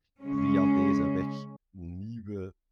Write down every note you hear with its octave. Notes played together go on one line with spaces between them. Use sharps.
C#3 G#3 C#4